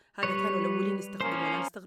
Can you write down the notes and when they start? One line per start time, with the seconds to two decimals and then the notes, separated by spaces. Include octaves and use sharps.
0.23 G3 B4 C#5
1.21 F3 A#3 C#4 C5 C6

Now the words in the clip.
هذا كانوا الأولين يستخدمونه. أنا